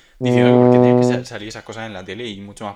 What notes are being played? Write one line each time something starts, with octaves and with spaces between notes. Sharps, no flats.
B2